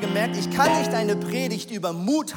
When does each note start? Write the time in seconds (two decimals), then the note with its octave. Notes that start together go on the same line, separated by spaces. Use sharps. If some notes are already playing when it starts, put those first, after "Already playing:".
0.02 F3 C4 D4
0.65 G#4 E5 A#5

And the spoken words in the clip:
gemerkt, ich kann nicht eine Predigt über Mut